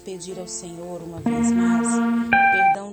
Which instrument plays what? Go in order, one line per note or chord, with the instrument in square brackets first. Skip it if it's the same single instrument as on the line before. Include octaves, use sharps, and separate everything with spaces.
[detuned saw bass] A#3
[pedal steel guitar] G5